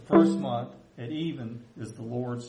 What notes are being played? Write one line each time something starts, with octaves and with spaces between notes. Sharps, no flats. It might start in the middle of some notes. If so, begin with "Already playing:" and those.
G3 E4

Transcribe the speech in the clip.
first month at even is the Lord's